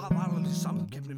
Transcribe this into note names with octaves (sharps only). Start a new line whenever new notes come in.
E3 F#3 G#3